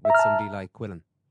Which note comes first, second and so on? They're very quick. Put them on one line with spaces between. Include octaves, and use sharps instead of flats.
E5 A#5 F6 A5